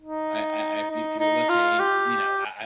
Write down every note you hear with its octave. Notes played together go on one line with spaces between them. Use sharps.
D#4
D#4
D#4
F4
G4